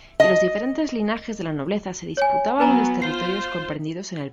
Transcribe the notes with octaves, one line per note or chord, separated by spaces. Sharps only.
D#5
C#5 G#5
F#3 B3 B4 G#5 A#5
F4 C5 C7